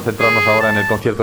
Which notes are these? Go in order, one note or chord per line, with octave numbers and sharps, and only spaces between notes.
G#4
A5